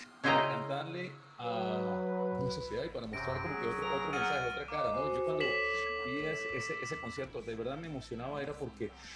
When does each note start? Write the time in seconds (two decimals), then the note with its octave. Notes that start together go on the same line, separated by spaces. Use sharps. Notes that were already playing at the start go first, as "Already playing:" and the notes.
0.24 C#3 E4 F4 D#5 G5 A#5
1.42 F#3 B4
3.13 F#2 C3 A#6 D7
3.44 F#3 C#4 G#4
3.82 A#4
4.13 F#5 F6 A6 D#7
4.68 D#5 F5 A#5 D6
4.93 F#4 C5 G#5
5.40 A4 C#5 B6 E7 F#7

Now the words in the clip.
para cantarle a una sociedad y para mostrar como que otro, otro mensaje, otra cara, ¿no? Yo cuando vi ese, ese, concierto, de verdad me emocionaba, era porque